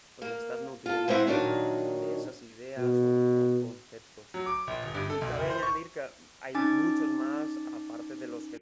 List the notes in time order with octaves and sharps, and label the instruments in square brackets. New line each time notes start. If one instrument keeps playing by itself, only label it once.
[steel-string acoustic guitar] A#3
F4 A4
G#3 C4 E4 C5 E5 F#5
A#2 D#3 F#3 D4 D#4
[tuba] B2
[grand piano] F#3
D6
A#1
G1
G2
A4
B1
F#1
C5
C#6
[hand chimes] C#4 D#4 G#5 D6 A6